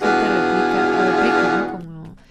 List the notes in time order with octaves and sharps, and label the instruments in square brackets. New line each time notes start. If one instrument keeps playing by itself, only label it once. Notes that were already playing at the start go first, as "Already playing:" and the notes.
[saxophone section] B2 E3 D4 F4 F#4 G#4